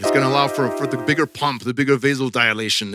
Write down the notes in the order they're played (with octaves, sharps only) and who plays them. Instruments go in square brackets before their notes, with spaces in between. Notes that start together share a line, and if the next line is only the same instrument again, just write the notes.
[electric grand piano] D#4 F4 G4 C5 D#5 E5